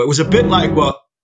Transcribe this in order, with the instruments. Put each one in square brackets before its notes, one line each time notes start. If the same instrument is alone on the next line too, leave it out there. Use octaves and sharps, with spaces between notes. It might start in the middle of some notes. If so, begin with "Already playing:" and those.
[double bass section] G1 C#2 F#2 E3 F#3 G3